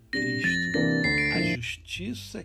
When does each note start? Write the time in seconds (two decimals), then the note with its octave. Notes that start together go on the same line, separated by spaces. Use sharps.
0.13 C3 G3 D4 G4 A#6
0.44 F2 A6
0.74 C3 E3 A#3 D4 A#6
1.04 D2 C7
1.18 D7
1.31 D3 F3 A#3 E4 C7